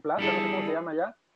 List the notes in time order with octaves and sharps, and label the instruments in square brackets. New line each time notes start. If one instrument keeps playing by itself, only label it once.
[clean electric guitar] G3 D4 A4 [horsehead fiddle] E4 G#4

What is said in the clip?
Plaza, no sé cómo se llama ya.